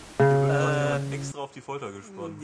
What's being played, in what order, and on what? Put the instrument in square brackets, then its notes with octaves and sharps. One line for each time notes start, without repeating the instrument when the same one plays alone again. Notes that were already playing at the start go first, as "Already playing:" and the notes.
[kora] C#3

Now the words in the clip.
Hier wird gerade äh, extra auf die Folter gespannt.